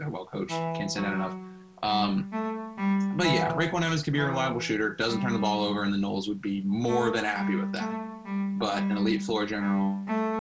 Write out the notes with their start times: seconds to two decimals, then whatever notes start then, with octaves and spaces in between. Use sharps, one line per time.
0.50 E3
0.95 F#3
1.87 G3
2.32 A3
2.77 G3
3.24 E3
4.15 E3
5.06 G3
6.88 A3
7.34 G3
7.79 A3
8.25 G3
8.71 G3
9.61 G3
10.07 A3